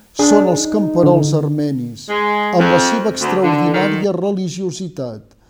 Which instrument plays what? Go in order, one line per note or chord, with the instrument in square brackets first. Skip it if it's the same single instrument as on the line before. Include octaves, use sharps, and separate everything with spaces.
[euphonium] D4 [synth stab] G#4
[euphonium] D#4
[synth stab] D3
[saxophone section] G#3
F2
D2
D3
D#3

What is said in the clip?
són els camperols armenis, amb la seva extraordinària religiositat,